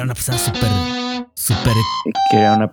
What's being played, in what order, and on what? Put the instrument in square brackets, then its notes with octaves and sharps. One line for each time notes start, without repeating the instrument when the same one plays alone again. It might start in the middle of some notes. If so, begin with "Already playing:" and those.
[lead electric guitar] G2 F4
B3
B2 G#3
B5 C6
G5